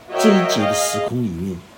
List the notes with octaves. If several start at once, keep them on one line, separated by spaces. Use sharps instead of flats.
F#4 A#4 C#5 D#5 E5 G5
G#4 D#5 F5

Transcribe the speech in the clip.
这一节的时空里面，